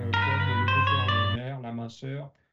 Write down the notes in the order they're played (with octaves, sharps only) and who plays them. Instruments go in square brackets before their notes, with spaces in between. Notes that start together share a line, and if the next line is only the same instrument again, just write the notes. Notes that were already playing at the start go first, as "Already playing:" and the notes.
Already playing: [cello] G2
[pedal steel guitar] A#4
B4
A#4
B4
C5
C#5
D5